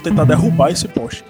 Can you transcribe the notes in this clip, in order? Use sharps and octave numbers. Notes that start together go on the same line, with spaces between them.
G#3
D3
B2
B3
E3